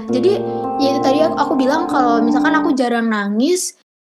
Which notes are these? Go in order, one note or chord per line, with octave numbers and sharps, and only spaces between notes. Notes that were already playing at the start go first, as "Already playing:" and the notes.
Already playing: A3
A#2
G4
C4
C4
A#2
D3
A3
A3
D4
D3
D3
G3
D4
G3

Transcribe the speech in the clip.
Jadi ya itu tadi aku, aku bilang kalau misalkan aku jarang nangis